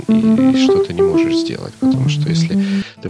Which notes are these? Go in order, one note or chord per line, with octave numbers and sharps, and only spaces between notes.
A3
A3
C4
C4
G4
G4
E4
C4
C3
D3
E3
G3